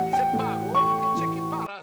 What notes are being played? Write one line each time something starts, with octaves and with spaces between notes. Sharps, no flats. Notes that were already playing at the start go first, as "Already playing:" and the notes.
Already playing: A1 F#5
G5
A2 E3
A1 C#6
A2 E3